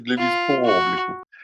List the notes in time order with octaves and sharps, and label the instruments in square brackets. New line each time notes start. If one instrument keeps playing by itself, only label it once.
[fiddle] F4
F#4